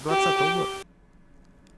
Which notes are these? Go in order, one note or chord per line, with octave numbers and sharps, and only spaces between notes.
G4